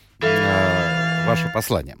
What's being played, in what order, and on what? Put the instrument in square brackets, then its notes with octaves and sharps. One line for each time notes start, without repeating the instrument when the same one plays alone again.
[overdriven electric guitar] E3 [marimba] A4 E5 [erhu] F5 [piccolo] A6